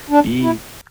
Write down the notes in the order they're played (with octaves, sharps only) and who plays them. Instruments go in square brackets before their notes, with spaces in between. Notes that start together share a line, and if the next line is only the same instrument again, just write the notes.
[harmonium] D4
E4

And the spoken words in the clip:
e